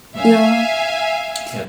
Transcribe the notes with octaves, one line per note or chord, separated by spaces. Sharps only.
E5 F5 G#5